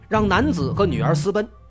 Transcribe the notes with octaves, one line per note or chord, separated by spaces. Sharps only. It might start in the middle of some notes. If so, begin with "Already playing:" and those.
D1 G1 C#2 B3
E1 A2
F3
A2 D#3 F3 A3
F1 E3
D3 F3